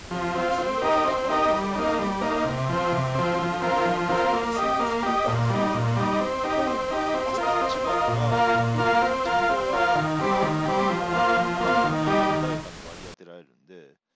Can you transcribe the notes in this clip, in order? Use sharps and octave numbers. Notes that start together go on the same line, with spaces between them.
F3
C4 F4
C4
D#4 G4 A#4 D#5
C4
D#4 G4 A#4 D#5
G3
A#3 D#4
G3
A#3 D#4
C3
F3 C4
C3
F3 C4
F3
C4 F4 A#4
F3
C4 F4 A#4
A#3
G4 D#5
A#3
G4 D#5
A#2
G3 D#4
A#2
G3 D#4
C4
D#4 G4
C4
D#4 G4
C4
F4 A#4 D#5
C4
F4 A#4 D#5
A#2
A#3 F4 A#4 F5
A#2
A#3 F4 A#4 F5
C4
F4 A#4 F5
C4
F4 A#4 F5
D#3
G3 C4 G4
D#3
G3 C4 G4
F3
A#3 F4 C5 F5
F3
A#3 F4 C5 F5
D#3
G3 D#4 G4
D#3